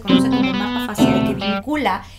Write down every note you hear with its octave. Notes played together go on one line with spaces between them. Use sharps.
C3 F#3 G3 C4
B3
C4
B3
E1 D2 C3 A3
G3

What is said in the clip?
conoce como mapa facial que vincula